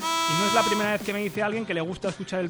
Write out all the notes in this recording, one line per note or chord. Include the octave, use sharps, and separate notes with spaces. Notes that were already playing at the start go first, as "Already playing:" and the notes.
E4